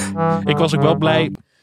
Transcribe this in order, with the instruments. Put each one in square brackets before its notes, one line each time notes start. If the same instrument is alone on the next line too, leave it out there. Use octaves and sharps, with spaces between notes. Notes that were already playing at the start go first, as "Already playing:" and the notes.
Already playing: [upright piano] G2
[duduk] E3
[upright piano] G2
[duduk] D3
[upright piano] G2 [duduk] C#3
[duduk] B2
[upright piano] D3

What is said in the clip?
ik was ook wel blij